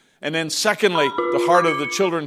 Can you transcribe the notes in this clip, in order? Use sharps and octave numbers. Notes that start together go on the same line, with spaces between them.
B5
F4
D6
C#7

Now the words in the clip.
And then, secondly, the heart of the children